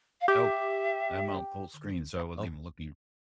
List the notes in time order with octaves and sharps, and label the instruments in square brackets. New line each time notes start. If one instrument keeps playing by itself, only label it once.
[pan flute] F5
[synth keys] G4 [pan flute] E5